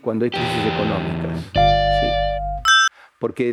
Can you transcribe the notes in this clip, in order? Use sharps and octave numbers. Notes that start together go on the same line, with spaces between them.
E2 G4
G1 D5 F5
E6 G6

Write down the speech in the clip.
cuando hay crisis económicas, sí. Porque